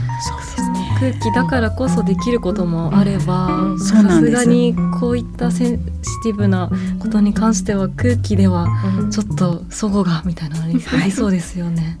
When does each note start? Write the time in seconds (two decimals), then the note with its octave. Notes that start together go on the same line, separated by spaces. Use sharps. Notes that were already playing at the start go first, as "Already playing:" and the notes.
Already playing: B2
0.09 A#5
0.26 D2 B5
0.58 B3 A#5
0.90 G#2 B5
1.22 G#1 A#5
1.55 F2 E5
1.87 F3 G#5
2.19 C#2 C6
2.51 G#3
2.84 D3
3.16 D3
3.48 D#4 D6
3.81 G3
4.12 A3
4.45 F3
4.77 F3 C#6
5.10 G#1
5.43 F3
5.75 D#2
6.07 A1 C#6
6.40 A2
6.71 F#3
7.04 A3
7.36 F#3
7.69 C#3
8.01 G2
8.33 G2
8.65 A2 C6
8.98 G#3
9.30 D3